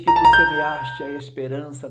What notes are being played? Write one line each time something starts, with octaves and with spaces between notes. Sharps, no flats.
A#5
A5
A#5
G6